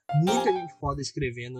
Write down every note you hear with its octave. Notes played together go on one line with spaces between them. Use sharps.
F5
F3 C4 G4 A#4 G5
G#5
G#5
G5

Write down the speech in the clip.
Muita gente foda escrevendo.